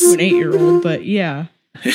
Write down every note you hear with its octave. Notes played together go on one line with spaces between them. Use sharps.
F4
F4
G4
F4